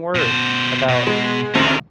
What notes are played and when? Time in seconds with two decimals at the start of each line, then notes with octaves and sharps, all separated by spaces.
0.15 B2 C5
0.89 B2
1.07 G#3
1.55 A1 D2 C4 D#4 A#4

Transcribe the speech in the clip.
word about